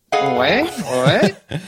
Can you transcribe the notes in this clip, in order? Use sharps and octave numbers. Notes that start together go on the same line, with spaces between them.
G#4 A4 B4 D#5 F5 F#5